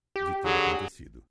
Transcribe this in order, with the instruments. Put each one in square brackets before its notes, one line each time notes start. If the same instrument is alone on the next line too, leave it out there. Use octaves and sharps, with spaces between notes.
[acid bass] G4
[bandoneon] D3 G#4 [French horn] F#3